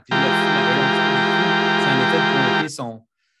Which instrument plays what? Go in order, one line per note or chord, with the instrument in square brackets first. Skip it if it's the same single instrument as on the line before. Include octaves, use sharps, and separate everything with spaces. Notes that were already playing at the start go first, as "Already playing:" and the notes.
[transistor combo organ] E3 G#3 F4 G4 G5 A#5